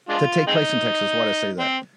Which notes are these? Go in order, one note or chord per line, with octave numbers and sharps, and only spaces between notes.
G#3 D4 F4
G#3 C4 D#4
C4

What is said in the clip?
to take place in Texas. Why do I say that?